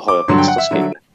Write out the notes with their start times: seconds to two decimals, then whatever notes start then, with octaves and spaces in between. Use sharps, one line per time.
0.08 D6
0.28 G2 D3 F#3 C6
0.38 G5
0.48 F#5
0.58 E5
0.71 D3 F#3